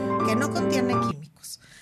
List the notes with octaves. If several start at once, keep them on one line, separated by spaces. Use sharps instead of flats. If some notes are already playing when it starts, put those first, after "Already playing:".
Already playing: A2 G3 C4
C6
A2 D6
G3 C4
A#2 D6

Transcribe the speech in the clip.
que no contiene químicos,